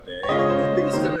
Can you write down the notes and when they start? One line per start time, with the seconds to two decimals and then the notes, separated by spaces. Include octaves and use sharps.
0.23 C#5
0.28 C#3 G#3 C#4 F4 D#5
0.39 C#5
0.50 C5
0.93 D#3 A#3 D#4 C5